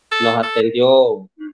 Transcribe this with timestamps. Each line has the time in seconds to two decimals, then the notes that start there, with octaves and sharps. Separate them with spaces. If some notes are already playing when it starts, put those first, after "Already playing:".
0.11 A4
0.43 A4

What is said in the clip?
nos atendió